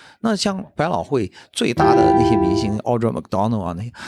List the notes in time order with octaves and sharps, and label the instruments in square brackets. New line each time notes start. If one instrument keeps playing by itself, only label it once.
[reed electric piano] D#2 G5 [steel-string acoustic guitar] E4 F4 G4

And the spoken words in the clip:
那像百老汇最大的那些明星，Audrey McDonald 啊，那些